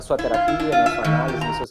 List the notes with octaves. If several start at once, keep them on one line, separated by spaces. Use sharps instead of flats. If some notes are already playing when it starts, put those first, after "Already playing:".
E4
F4
E4
D4
F4
E5
D#3
G4
A#5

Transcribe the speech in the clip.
sua terapia, na sua análise, nos seus